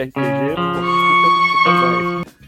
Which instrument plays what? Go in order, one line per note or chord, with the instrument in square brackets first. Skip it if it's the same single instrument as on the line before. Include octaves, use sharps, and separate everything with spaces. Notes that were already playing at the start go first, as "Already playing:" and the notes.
[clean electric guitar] C#3 C#4
F3
[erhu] C#6
[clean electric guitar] F3